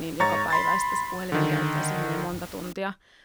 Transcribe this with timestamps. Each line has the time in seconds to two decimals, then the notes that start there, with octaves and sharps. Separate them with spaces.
0.20 G#2 C#5 A#5 C#6 A6
0.50 B5 C6 A6
1.32 D3 D#3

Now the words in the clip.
niin joka päivä, että se puhelimen käyttää, siihen menee monta tuntia.